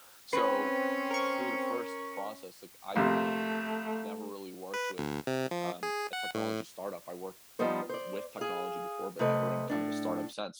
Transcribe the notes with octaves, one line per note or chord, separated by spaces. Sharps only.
C4 C#4 B4
A#4 C#6
A#1 C3 A3
B4
D2
C3
F3
G#4
F#5
A2
F3 G3 B3 D#4 C5
C5 D5
G#4 F5
C3 A3 B4 D#5
A2 D4